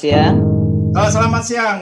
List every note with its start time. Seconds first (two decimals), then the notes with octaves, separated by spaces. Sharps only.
0.11 F#2 A2 D#3 G#3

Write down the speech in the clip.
siang. Oh, selamat siang